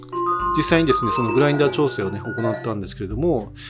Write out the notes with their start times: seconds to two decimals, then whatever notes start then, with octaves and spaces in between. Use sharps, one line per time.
0.12 F4 C6
0.26 D#6
0.32 C5
0.40 C6
0.51 D#4
0.70 C5
0.89 D#4 D#6
1.03 C6
1.09 A#4
1.16 A#5
1.28 F4 A#5
1.41 G#5
1.48 C5
1.54 F5
1.67 D#4 G#5
1.87 C5
2.05 D#4
2.25 C5
2.38 F5
2.44 D#4 D#5
2.54 F5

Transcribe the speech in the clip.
実際にですね、そのグラインダー調整をね、行ったんですけれども、